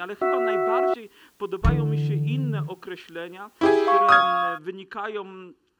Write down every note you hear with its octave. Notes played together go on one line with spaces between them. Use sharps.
F#4 E5
D3 E3
E4 G4 G#4
F5 C#6
D#6 F6 G#6